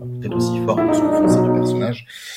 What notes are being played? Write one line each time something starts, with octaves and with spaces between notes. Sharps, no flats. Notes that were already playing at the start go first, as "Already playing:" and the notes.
Already playing: B2
A#2 F3
E4
D#4
D4
D#4
B2 F#3 D#4
D#4